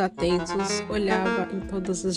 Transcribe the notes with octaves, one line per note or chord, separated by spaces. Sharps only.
C#3
F3
E3
F3
G3
G#3
A3
A#3